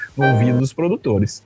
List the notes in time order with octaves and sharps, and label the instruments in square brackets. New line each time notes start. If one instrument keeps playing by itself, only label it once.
[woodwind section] C3 D#3 G#3 G5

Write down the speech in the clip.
no ouvido dos produtores.